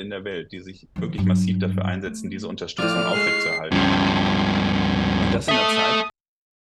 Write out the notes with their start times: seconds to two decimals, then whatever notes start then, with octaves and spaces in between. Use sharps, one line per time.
0.96 D#3 F3
1.18 G2 F#3
2.06 A3
2.78 A2 F3 F4 D5 D6 F6
3.15 G#3 C#6 C7
3.72 C#2 G2 F3
5.49 A4 E5 D#6